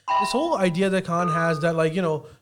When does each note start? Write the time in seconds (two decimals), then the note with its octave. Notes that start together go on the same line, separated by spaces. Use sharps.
0.08 E5 G5 B5 C6
1.19 A4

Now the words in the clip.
this whole idea that Khan has that like you know